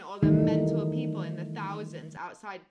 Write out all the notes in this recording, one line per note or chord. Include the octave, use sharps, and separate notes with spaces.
D#3 E3 G3 A3 D#4